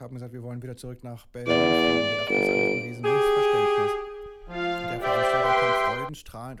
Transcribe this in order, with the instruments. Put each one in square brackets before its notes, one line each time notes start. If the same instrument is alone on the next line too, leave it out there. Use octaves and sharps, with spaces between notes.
[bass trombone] E2 [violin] D5
[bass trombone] G1 [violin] D7
[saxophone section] G4 G#4
[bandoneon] F3 [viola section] F4 F5
[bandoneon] G4 E5 [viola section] C5 D5 G5
[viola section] B4 G5 C6